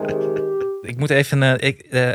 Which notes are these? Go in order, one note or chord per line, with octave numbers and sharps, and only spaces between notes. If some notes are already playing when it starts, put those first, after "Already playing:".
Already playing: C3 D#3 G#3
G4